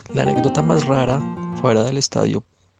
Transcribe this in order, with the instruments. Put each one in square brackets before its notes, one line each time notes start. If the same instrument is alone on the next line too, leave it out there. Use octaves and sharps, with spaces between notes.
[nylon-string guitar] A#3
D#3 G4
D#4
D#3
C4
D#2 A#3
D#3
A#3
A#2
F3
F3
A#2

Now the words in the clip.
La anécdota más rara fuera del estadio